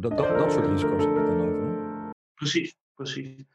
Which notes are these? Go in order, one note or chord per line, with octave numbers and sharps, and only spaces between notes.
D4 D#5
D5
C5
F3 A4
A#4
D3 A4
A#4
D3 A4
A3 A#4
D4 A4
A3 A#4